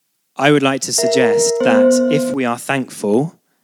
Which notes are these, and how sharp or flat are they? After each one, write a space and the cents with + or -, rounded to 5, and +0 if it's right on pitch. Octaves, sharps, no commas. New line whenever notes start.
A#4 +10 E5 +0
B3 +0 C5 -5